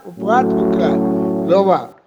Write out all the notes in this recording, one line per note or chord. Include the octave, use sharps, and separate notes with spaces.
A2 F#3 A3 C#4 F#4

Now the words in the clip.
ופרט וכלל. כלומר,